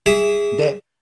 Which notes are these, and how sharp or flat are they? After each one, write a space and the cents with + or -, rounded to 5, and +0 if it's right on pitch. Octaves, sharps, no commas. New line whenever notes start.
G#4 -15 E5 +0 D6 -40